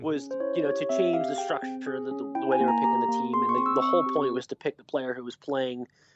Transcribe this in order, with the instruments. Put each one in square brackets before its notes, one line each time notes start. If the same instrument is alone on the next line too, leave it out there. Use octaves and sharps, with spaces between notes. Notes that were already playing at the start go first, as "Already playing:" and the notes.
Already playing: [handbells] G#4
C#4
C5
E4 C#5
G4 C#5
C4 E5
G4 F5
G#4 G5
C4
G#4
C#4
E4 G5
G#5
A#3
A#5
G4 A#5
A#3
G#4 C6
C#6
C4
E6
C4 C#6
G4